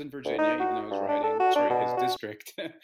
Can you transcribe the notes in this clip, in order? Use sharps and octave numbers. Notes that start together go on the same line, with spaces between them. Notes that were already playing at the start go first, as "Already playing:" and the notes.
D2
D#4
F#4
G2
D4
A4
F#4
D4
B2
F#4